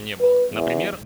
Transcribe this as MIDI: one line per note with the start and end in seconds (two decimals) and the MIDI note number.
0.21 0.46 71
0.52 0.89 40